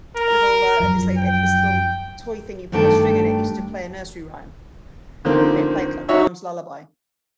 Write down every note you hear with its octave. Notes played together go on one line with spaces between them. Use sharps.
A#4
F#2 F3
G5
G2 D#3 A3 D4 G5 A5
D3 D#3 F3 A#3 C4
D#4 F#4 C#5 E5 C#6